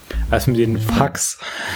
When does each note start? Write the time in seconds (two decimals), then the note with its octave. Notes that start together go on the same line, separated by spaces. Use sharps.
0.13 A1
0.28 C#2
0.47 A#2
0.68 A2
0.89 A#3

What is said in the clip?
als mit den mit Packs,